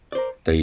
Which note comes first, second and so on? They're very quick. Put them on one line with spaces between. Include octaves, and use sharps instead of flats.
D5 C5 A#4